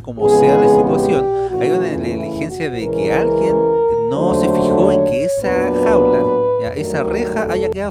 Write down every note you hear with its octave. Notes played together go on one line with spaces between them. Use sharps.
F2 C#3 E3 G#3 B3 G#4
G4
C#3 E3 A3 F#4
F4
E4
F#4
C#3 E3 G#3 C#4 A#4
D#2 D3 F#3 A3 C5
C#5
A#2 F#3 B3 D4 B4
G2 D#3 F#3 A3 A#4
A4